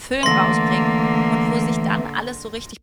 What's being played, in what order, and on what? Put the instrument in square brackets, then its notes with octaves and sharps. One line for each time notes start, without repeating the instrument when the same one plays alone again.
[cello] D3 A#3 [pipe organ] E3 A3 [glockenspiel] C6 A#6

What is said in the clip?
Film rausbringen und wo sich dann alles so richtig